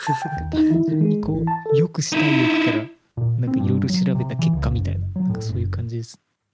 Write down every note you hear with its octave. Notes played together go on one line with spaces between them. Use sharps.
A5
G5
D#2
D#4
E4
D#3
G#3
G#1
E3
A5
A4
D#4 E4
A#2
C4
G2
F#3
C3
E3
C#2
F#1
F#3
A2
F#1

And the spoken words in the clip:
単純にこう、よくしたい欲から、なんかいろいろ調べた結果みたいな、なんかそういう感じです。